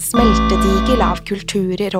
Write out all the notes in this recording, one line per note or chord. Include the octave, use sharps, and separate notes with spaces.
A1 A3 D6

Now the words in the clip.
smeltedigel av kulturer